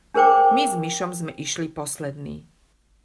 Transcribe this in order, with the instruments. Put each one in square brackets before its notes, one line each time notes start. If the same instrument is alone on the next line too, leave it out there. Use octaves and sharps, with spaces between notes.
[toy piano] D4 G#4 A#4 C5 G5 D6